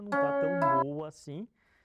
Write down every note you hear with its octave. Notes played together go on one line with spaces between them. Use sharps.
C#4
E4